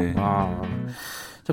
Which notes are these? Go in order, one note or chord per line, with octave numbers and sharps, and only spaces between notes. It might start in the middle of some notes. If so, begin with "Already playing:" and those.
C#3
F#3 A3
C#3
B1 F#3 A3
B2
F#3 A3
B2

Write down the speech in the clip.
네. 아. 자,